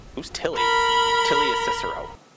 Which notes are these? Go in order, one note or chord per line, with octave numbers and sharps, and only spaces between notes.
A#4 B5